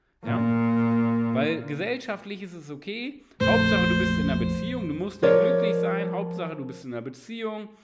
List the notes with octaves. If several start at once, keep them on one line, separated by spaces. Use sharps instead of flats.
A#2
A#1 F2 A3 C5
F3 A#4 C#5 D5